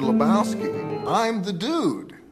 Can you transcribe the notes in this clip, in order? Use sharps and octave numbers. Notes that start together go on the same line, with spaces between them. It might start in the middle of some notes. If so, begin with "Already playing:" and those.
A3
A3
C5
G3
A4
D#3
G#4